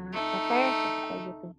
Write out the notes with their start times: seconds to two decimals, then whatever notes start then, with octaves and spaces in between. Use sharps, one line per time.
0.13 A3 D#4